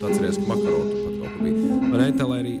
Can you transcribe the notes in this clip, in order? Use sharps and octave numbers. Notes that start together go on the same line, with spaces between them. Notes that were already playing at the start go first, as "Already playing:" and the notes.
Already playing: G#3
G3
G#3
G#3
A3
C#4
C4
C#4